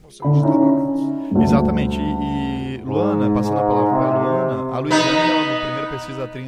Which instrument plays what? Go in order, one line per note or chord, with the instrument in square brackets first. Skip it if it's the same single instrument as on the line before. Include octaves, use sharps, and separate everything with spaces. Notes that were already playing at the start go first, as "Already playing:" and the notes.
[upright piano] D3 B5
C#4 D#4 E4
D2 G2
[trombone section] G#2
G#2
C3
[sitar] B3 D#4